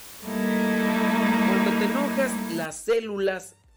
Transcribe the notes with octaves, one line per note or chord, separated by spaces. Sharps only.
G3 A3 A#3 D#4 E4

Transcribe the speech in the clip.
Cuando te enojas, las células